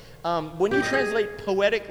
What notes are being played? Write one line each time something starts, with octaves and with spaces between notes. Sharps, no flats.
G4
D#5
G#4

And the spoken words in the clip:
Um, when you translate poetic